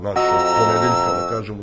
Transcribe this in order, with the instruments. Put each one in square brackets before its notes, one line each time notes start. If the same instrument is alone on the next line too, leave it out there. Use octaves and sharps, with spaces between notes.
[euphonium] F2 [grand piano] F#4 D#5 [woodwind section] A#5 [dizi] E6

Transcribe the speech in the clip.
znaš, od ponedeljka da kažemo